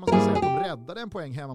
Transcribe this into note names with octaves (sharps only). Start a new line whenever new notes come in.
A#4
G#2 G3 A#3 E4 G#4
G#4
G4